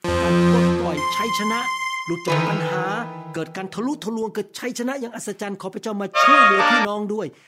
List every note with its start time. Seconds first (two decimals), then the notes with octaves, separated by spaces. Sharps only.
0.04 F2 F3
0.97 C6
2.28 D#3 E3 B4
6.15 C#5 D#5 F5
6.59 A#3 D4 D5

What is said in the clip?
การปลดปล่อยชัยชนะหลุดจากปัญหาเกิดการทะลุทะลวงเกิดชัยชนะอย่างอัศจรรย์ขอพระเจ้ามาช่วยเหลือพี่น้องด้วย